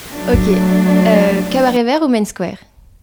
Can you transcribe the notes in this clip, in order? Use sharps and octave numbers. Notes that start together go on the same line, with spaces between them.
F#3 A3 D4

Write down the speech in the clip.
Ok. Euh, cabaret vert ou Main Square?